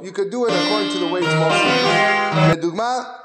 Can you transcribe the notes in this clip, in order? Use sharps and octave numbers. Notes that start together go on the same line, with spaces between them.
F3 D4
D#3 A#4
G3 F4
F3 B3
G#3 F4 G4
D#3 F#3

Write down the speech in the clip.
You could do it according to the way it's mostly used. לדוגמה,